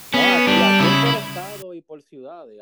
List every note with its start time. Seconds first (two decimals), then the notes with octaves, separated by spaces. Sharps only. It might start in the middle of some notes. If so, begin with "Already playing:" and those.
0.14 B3 C#4
0.47 G3 D4
0.79 C#3 E4
1.06 E4